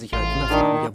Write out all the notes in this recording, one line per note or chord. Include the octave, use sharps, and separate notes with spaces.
A1 F4
D#3 D4